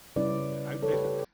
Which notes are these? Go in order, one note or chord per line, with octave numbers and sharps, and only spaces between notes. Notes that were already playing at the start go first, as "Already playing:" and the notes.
C#3 G3 C#4 E4 B4 D5
A4 C#5
G4 B4
G4